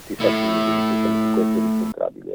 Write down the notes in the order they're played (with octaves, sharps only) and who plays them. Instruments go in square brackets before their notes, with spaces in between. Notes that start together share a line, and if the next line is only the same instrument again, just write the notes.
[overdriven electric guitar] A3 E4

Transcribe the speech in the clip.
Ti faccio un esempio che anche questo è riscontrabile.